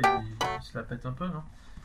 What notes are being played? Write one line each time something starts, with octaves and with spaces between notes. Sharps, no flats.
B2 G4 G5
F#3 A3 B5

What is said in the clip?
il, il, se la pète un peu, non?